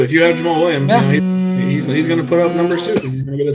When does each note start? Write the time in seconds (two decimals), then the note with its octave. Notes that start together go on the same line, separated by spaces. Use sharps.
0.19 B3 B4
0.78 F#3
1.76 C3 B3
2.31 F3